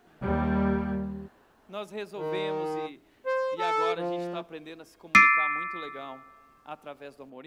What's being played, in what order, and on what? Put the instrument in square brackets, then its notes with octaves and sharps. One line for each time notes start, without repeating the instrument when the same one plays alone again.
[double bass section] D#2 G3 A#3
[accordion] D#3
C5
A4
F3
[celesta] D6 E6 A6 C7 D7 D#7